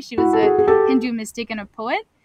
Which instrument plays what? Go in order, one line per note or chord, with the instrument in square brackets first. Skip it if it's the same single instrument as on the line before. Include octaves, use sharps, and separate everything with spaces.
[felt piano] E4 F#4
A4
F#4 G#4
G#4
G4 A4